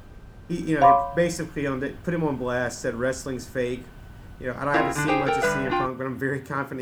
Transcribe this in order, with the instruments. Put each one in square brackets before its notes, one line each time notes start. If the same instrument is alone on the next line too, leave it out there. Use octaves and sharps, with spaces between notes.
[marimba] C#5 F5 B5 C6 D6
[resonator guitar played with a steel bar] C4 E4 F4 G#4 A#4
D3 D4
D#4 G4 G#4 C5 G5
A4 A#4 G5
D3 G3 B4 E5
D4 F4 G5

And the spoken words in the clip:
he, you know, he basically on the, put him on blast. Said wrestling's fake. You know, I don't- I haven't seen much of CM Punk, but I'm very confident